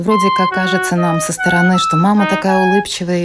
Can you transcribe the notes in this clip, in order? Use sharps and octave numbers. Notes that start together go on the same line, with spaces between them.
C6
F#4
D#5
F#5
E6
D#4
G#5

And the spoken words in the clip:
вроде как кажется нам со стороны, что мама такая улыбчивая